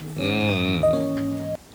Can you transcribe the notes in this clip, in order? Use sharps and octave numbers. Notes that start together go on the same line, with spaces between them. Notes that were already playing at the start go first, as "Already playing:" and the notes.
Already playing: D#3
C#4
G#2
E3
D#5
A#3 C#4 C#5
G#2